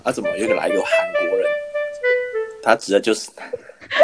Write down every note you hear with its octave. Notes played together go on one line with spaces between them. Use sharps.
D5
C5
D5
E5
D5
D5
D5
B4
A4